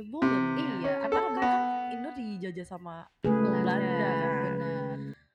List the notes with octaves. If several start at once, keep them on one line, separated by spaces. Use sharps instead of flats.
C3
C#4
A4
B3
C#2 A3 G#4 B4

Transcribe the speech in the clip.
Bolen ya? Iya, Karena apakah- dulu kan Indo dijajah sama Belanda, Belanda, kan? benar.